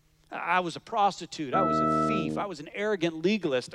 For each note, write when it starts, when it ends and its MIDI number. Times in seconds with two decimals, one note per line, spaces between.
1.54 2.37 39
1.54 2.19 76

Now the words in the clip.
I was a prostitute. I was a thief. I was an arrogant legalist.